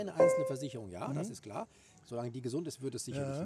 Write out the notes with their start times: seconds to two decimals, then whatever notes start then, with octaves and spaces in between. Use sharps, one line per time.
0.20 C5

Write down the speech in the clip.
eine einzelne Versicherung, ja, das ist klar. Solange die gesund ist, wird es sicherlich Ja.